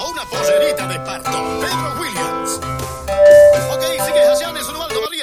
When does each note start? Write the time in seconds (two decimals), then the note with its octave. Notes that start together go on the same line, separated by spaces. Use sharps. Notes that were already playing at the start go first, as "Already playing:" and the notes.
Already playing: B4
0.33 F#3 A3 D4
0.79 C3
1.25 E3 A3 C4
1.61 C5
1.71 C3 B4
2.15 E3 A3 C4
2.62 C3
3.08 G3 C4
3.53 C3 C5
3.98 G3 C4
4.44 B2
4.90 A3